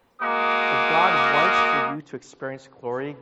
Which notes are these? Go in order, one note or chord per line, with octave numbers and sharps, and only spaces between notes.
G#3 A#3 F#4 A#4 D6 D#6